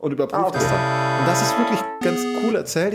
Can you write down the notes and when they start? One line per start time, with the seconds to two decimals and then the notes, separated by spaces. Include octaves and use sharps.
0.54 C3 G3 C#4 E4 A4 F5 D#6 G6
2.01 B3 G#4